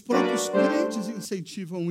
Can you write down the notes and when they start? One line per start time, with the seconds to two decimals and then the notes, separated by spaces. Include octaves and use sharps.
0.11 F#3 A#3 D4 F#4 B4 D5
0.54 G3 A3 D4 G4 C5